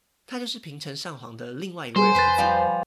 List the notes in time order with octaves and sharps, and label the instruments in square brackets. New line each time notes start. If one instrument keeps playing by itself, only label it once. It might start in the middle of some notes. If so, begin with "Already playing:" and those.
[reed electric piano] G3 G#4 [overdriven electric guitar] C5 [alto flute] G#5
[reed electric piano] F2 A6 [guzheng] B4 C6
[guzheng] F3 G3 F4